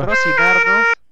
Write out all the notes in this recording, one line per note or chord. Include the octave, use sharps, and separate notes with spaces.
C5
A#4
A#4